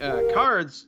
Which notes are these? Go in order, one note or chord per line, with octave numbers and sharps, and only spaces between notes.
G4 A#4 F5